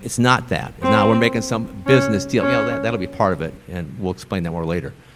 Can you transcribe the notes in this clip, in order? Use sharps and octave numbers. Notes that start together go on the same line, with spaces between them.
C4
C#4
C#4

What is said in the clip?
It's not that. It's not we're making some business deal. You know that, that'll be part of it and we'll explain that more later.